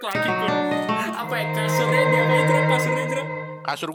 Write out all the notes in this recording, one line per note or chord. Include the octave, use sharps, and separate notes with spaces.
D#4
F#3
D4
D#5
A3
D#3 C5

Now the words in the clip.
lagi gua. Apa ya kasurnya diapain jerak kasurnya jerak kasur